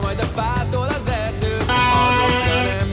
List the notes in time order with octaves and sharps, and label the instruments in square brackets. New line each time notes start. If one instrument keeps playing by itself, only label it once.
[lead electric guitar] B3 [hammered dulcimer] B4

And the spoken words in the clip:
majd a fától az erdőt És azokra nem